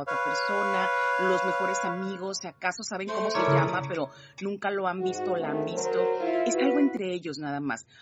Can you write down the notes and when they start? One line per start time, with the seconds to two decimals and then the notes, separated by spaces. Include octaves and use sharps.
0.07 B4 C#5 F5
3.08 A3 C5
3.34 A3 E4 A#4 C#5 D5
3.47 C#3
4.98 G#2 F#4
5.37 G#2 D3 D#3 A3 C4
5.73 F#3 A#4 C5
6.20 E4 F4
6.52 E4 F#4 B4